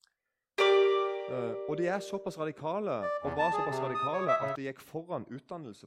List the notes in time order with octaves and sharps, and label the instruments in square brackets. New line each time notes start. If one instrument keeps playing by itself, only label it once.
[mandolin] G4 A#4 D5 D6
[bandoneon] D5
E2
A5
G#4
C3
D#6
C#5
E5
C#3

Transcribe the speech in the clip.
Uh, og de er såpass radikale og var såpass radikale at det gikk foran utdannelse,